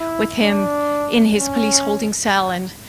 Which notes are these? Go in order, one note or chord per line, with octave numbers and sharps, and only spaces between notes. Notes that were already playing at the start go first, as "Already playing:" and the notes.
Already playing: E4
D4
C#4